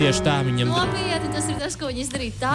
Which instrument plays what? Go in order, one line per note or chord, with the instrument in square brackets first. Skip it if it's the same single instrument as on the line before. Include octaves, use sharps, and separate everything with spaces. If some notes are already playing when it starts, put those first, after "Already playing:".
[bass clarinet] A#2 [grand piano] F#3 G#3
[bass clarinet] G#2
A2
A2
[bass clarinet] G#2 [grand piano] G3 A3